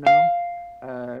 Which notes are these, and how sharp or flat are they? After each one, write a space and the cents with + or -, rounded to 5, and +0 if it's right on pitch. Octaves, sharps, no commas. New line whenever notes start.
F5 +0